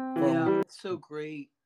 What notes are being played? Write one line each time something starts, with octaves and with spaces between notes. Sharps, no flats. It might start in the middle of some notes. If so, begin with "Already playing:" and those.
Already playing: C4
E3
G3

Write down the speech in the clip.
from yeah, that's so great.